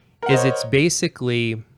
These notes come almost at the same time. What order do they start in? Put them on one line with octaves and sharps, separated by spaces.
A#4 F#5 C5 D#5 C#5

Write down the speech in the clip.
is it's basically